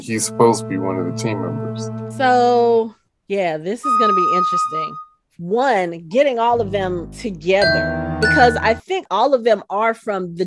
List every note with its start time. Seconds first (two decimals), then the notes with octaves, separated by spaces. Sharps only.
0.20 A#2 A3
3.84 D#6
6.53 G#1
7.62 E2 D#3 E3 E5 G6
8.23 F#6 A6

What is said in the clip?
He's supposed to be one of the team members. So yeah, this is gonna be interesting. One, getting all of them together because I think all of them are from the